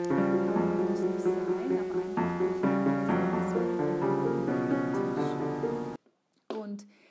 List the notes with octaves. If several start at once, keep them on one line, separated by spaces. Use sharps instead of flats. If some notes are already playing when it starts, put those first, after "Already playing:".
Already playing: F3
C#3
G3
F#3
G#3
F2
F#3
F#3
F#3
F#3
F#3
F#3
F2
F#3
C#3 G3
C#3
F2 F#3
F2
F3 A#3
D3
C#3 G3
A#3
B2 C#4
C#4
G3
D3
D3
A#3